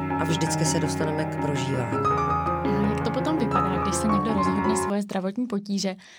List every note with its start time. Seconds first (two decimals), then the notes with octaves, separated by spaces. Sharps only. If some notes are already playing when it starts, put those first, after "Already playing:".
Already playing: F#2 D#3 E6
0.10 F#2
0.29 G3
0.46 D#3
0.65 F#2
0.84 F#2
1.01 G3
1.19 D#3
1.38 F#2
1.56 F#2
1.74 G3
1.92 C#3 E6
2.05 D#6
2.11 E2
2.18 D6
2.28 E2 D#6
2.46 F3 D#6
2.65 C#3
2.83 E2
3.01 E2
3.19 F3
3.38 C#3
3.51 E6
3.55 E2 D#6
3.73 E2 D#6
3.82 D6
3.92 F3
4.09 D3 C#6
4.29 F#2
4.38 C6
4.46 F#2
4.57 A#5
4.64 F#3 B5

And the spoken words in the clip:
a vždycky se dostaneme k prožívání. A jak to potom vypadá, když se někdo rozhodne svoje zdravotní potíže